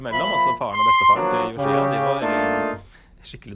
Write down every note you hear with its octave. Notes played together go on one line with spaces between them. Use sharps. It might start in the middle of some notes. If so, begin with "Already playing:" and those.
A#2 F3 E5 B5
C6
F3 F#3 A#3 B3 D4
C#3 G4
A3 A#3 D4 D#4 F4 A4